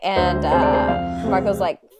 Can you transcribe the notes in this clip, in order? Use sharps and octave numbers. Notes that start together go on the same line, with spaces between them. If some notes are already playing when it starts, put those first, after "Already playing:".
D2 C5
C3 G#3 C4 C5
D5
C5
F2 F5
C3 G#3 C4